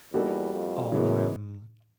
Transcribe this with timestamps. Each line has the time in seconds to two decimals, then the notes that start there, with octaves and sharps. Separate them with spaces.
0.13 E2 G3 A#3 D#4 F#4 A4
0.53 F2
0.92 F#2 C#3 E3 G#3 B3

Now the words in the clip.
Og, øh,